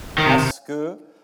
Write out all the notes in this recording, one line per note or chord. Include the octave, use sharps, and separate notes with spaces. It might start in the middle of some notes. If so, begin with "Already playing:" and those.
D#3
C3